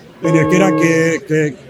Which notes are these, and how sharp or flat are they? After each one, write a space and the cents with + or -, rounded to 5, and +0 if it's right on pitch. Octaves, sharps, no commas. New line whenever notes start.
D#3 +15 A4 -30 C#5 -30